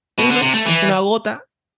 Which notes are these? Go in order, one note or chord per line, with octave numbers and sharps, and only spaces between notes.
B2
D3
C3
A3
E3